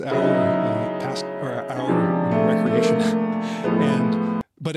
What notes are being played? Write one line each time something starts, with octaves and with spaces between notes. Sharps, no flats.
C#3 F#3 E4
D#4
E4
C#4
C3 F3 G#3 D4
A3
A3
A#3
A2 F3 G#3 B3